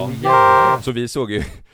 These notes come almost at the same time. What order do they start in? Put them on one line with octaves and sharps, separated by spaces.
G4 C5 A#4